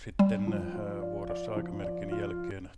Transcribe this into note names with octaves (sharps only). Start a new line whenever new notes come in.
G3 D5
F3
F4
D5
D5
F3
D5
F4